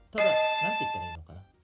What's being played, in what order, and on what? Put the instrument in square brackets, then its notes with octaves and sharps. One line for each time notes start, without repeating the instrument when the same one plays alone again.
[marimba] D#5 [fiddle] A5